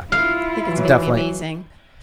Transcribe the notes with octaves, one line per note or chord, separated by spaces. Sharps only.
E4 F4 F5
E3 F#3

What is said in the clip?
I think it's going to be Definitely. amazing.